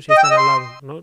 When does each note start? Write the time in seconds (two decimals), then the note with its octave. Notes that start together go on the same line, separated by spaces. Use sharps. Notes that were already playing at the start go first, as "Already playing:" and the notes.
0.10 D#5
0.17 G5
0.24 E6
0.31 D#5
0.37 C6